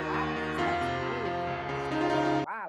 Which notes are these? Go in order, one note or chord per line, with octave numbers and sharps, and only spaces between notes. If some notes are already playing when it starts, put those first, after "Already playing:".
Already playing: D#2 D#3 F#4
D#2
D#3
F2 F4
C3
F2
F3
C#2
C#3
C#3 D#4
F4
C#3 D#4
F4